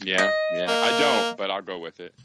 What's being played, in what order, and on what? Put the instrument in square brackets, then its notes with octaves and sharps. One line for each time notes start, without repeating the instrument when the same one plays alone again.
[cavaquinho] D#5
[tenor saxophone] A#3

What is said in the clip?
Yeah, yeah. I don't, but I'll go with it.